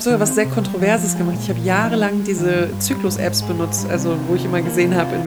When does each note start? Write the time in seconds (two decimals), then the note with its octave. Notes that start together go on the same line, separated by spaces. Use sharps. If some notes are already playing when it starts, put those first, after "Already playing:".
0.10 D#3
0.27 C4
0.44 C3
0.62 G3
0.80 F3
0.98 F3
1.14 G#3
1.33 A#2
1.49 A#2
1.67 F3
1.84 D#4
2.02 G#3
2.20 G#3
2.38 D#3
2.54 G2
2.72 G2
2.90 G3
3.07 G#2
3.25 G#2
3.42 G#4
3.60 G#2
3.78 G3
3.95 C3
4.12 D#3
4.29 C3
4.47 D#3
4.65 A#3
4.82 C3
5.00 F4